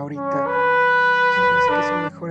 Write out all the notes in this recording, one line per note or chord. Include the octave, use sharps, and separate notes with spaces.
C#4
B4
D4